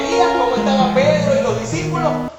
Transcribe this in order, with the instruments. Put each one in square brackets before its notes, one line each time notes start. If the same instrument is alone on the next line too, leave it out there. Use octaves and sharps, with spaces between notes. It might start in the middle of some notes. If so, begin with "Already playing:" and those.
Already playing: [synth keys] C#4
A#4
F4
G#3
F3
A#2
A3
A#2
D#3
B3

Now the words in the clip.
¿Cómo estaba Pedro y los discípulos?